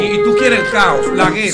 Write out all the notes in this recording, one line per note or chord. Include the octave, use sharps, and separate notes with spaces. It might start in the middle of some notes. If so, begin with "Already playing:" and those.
Already playing: G#4
C5
C5
A#4
G#4
C4
D#4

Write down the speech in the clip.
Y, y tú quieres el caos, la guerra.